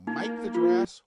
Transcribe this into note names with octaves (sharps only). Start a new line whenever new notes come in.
A#3 D#4
A#3
F4
A#3